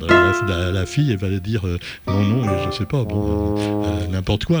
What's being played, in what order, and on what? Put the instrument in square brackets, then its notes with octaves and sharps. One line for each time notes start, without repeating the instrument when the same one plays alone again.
[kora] F4 E5
[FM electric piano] B2 D#4 D6 [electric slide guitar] C#4
[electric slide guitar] B2 D3 C5 [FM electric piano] G4 D5
[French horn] G#2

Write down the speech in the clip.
Alors la, la, fille, elle va dire mon nom et je sais pas, bon, n'importe quoi.